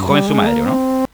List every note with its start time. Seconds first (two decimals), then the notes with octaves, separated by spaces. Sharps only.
0.08 G3
0.27 G#3
0.46 A#3
0.66 C4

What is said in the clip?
joven su madre, ¿o no?